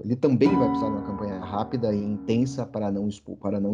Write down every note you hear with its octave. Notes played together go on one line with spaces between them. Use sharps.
D#2 G3 C#4 F#5 B5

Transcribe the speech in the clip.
Ele também vai precisar de uma campanha rápida e intensa para não expor, para não